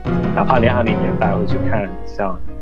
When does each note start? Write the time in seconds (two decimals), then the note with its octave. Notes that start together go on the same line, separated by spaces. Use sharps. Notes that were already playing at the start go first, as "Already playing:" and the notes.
0.05 D2 B2 F3
0.23 B1 B2 E3 G#3
0.55 F#2 A2 G#3
0.87 A2 C3 E3 F#3
1.22 B1 F2
1.49 F#2 C3 C#4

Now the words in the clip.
啊，二零二零年大家会去看像